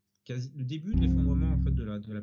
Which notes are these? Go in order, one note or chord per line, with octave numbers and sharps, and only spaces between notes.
C2 G2 F3 C4